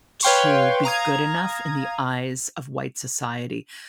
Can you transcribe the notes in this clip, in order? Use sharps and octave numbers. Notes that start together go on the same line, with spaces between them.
B4 C#5 F5 G5 C6 C#6
F5 A#5 D#6 G#6